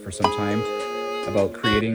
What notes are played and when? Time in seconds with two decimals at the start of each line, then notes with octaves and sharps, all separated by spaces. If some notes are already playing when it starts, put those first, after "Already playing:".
0.24 G#4 B5
1.64 F#4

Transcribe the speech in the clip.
for some time about creating